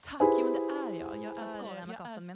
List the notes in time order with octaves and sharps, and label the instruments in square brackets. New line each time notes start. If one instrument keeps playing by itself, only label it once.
[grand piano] E4 G4 G#4 B4 C5 G#5